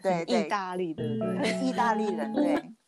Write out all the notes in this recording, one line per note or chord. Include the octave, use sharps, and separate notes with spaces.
B2 A3
F#3 E5
A3 G#5
C4 D4